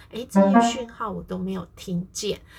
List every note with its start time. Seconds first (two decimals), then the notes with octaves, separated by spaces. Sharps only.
0.35 G3
0.54 A#3